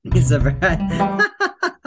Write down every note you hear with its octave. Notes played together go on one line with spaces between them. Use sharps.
B2
A#2
C#3
G#3
G3
E3
G3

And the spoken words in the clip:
He's a virgin.